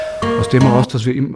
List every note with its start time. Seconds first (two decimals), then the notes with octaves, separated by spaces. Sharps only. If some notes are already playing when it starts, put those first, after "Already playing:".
Already playing: D#5
0.22 A#3 C#6
0.61 G#3 A#5